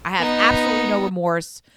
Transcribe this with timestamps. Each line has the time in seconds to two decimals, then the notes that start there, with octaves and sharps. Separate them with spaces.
0.18 B3 D#4